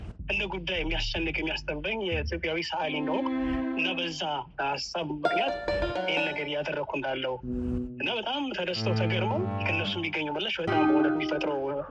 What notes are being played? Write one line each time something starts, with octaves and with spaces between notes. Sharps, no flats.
G1
D1
G1
D2
C4 E4
F5
D5
D5
F4
F#3
D4
B2
A2
G2
D#4 F4 G4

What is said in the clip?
እንደ ጉዳይ የሚያስጨንቅ የሚያስጠበኝ የኢትዮጵያዊ ሰዓሊ እንደሆንኩ እና በዛ ሀሳብ ምክንያት ይህን ነገር እያደረግኩ እንዳለው እና በጣም ተደስተው ተገርመው ከእነሱ የሚገኘው ምላሽ በጣም በእውነት የሚፈጥረው